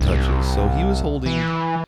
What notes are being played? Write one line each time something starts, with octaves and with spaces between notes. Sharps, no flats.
C2
E3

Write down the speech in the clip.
touches. So he was holding,